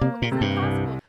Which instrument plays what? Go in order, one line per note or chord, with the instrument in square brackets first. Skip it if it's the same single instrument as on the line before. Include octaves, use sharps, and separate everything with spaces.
[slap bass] C3 [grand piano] A#3
[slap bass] A#2
[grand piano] C3
[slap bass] G2
[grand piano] C2